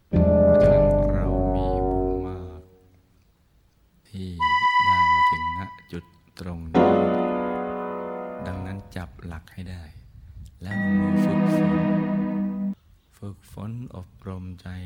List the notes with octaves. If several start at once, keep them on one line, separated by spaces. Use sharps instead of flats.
E2 C3 F3 G3 G#3 D4
G1 B2
F#2
B5
F#3 G#3 B3 D4 F4
E3 G3 B3 D#4